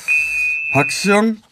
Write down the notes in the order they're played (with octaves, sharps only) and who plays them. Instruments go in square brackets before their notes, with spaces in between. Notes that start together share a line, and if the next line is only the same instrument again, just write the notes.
[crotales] D#7 E7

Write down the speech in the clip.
박시영